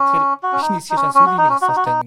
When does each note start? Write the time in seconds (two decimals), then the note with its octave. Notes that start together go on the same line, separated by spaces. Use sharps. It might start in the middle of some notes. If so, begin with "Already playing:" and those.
Already playing: C#4
0.43 F#4
0.52 C#4
0.61 D#4
0.90 D#4
0.96 C#4
1.14 C#4
1.26 F#4
1.38 D#4
1.49 C#4
1.61 F#4
1.68 D#4
1.76 F#4
1.85 D#4